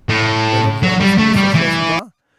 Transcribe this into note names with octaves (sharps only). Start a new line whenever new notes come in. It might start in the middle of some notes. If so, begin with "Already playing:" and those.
A2
F#3
G3
A3
G3
E3